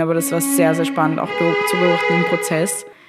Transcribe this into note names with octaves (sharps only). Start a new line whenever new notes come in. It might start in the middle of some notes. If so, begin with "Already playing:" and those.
C#4
G#4 B4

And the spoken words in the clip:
Aber das war sehr, sehr spannend auch zu beobachten im Prozess,